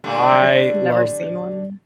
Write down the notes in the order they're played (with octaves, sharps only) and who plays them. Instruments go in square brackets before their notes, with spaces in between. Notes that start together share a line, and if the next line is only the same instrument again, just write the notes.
[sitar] D3 G3 A3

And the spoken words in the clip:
I I've never love. seen one.